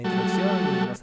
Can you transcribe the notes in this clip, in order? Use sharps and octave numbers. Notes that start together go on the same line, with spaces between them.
F#3 G3 A3 F#4 A4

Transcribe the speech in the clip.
introducción y nos